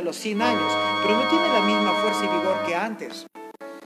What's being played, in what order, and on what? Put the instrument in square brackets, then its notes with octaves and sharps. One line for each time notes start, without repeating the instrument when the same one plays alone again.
[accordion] G#2 D#4 [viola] C#6